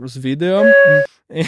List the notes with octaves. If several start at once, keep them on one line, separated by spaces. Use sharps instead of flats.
C#5